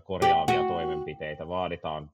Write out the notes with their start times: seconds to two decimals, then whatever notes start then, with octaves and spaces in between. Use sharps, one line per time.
0.22 G4
0.48 F#4